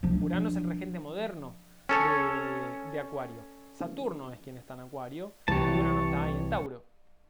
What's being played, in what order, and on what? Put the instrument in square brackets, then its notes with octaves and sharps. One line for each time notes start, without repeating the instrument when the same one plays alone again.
[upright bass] F3 D4
[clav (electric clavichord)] C#4 A4 C#5
[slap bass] C2 [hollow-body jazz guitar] E3 G4 [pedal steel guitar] C#5 A5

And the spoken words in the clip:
Urano es el regente moderno de, Acuario. Saturno es quien está en Acuario y Urano está ahí en Tauro.